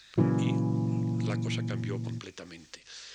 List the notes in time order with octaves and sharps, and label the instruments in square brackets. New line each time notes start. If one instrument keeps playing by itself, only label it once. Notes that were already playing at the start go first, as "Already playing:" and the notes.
[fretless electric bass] A#2 C#3 E3 F#3